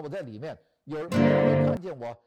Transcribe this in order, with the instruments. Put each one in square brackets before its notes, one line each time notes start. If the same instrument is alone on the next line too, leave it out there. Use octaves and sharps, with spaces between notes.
[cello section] G2 D3 A#3 [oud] C4 D4 E4